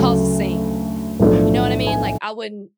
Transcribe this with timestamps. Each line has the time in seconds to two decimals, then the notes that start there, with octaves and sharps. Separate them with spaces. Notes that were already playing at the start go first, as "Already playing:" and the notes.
Already playing: D2 C#3 F#3 A3 A5
1.20 B1 A2 F3 A3 D4
1.87 G#5